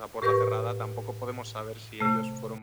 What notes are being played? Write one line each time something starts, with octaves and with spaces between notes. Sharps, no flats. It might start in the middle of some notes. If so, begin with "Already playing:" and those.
A2 G4 A#4 B4 C#6 G6
C3 A3